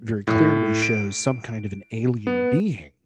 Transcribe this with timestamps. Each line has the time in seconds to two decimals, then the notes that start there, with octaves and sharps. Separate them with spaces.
0.27 A2
0.82 D7
2.27 B3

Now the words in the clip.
very clearly shows some kind of an alien being